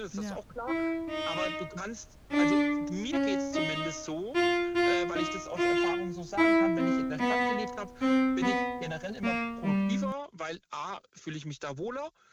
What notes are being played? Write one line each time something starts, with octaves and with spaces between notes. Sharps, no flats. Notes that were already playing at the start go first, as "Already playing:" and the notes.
E4
D#4
D4
C#4
D#4
F4
F4
D#4
F4
E4
C4
B3
C4
B3
A#3
G3